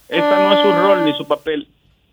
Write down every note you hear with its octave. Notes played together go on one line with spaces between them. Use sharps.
D4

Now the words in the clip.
Esa no es su rol ni su papel.